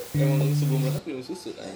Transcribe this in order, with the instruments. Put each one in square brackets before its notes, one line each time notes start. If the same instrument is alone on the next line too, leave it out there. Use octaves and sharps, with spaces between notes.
[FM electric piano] D3